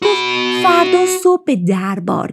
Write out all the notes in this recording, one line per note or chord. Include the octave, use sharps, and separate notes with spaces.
F#4 B5